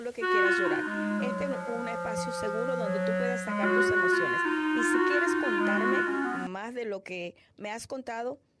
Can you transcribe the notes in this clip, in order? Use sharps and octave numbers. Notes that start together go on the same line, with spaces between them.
F#4
F4
D#4
G#3
F#3
F3
F3
F#3
G#3
F#4
F#4
F#4
F4
D#4
F4
F#4
F4
D#4
F4
G#3
F#4
F4
C#4
B3